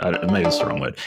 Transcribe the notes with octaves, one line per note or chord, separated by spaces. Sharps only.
D3
F#3
D3 D4
D3 D4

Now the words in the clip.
I don't, maybe it's the wrong word.